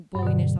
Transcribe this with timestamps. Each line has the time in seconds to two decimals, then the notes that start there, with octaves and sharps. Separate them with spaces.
0.15 G2
0.19 F#3
0.23 B2
0.27 D3